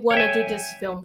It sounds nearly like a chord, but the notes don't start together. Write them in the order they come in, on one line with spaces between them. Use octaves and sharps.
C#5 G5 E5 G#5